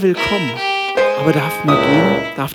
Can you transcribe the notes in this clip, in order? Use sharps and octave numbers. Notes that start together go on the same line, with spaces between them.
E4 A#4
G4
G#3 C5
C#2 A#2 E4 E5 D#6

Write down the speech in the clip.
willkommen. Aber darf mal gehen? Darf